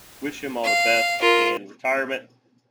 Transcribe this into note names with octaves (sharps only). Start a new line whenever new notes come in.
F5
F4 A#4